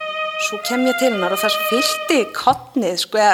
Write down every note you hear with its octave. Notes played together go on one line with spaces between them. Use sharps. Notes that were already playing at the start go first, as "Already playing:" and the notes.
Already playing: D#5
F5
D#5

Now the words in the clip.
Svo kem ég til hennar og það sem fylgdi kottnið, sko,